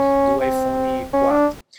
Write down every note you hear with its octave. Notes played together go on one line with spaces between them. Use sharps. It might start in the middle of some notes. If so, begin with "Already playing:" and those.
Already playing: C#4
C4
C#4
D4